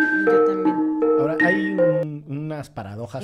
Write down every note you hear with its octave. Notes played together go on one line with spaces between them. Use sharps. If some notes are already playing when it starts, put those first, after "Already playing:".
Already playing: D#4 G6
A#4
D#4
A#4
D#4 A#6
C5